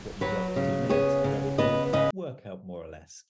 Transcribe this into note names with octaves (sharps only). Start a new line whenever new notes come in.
F#3 F#4 B4
C#3
B3 G#4 C#5
C#3
B3 B4 D#5
C#3 B4 D#5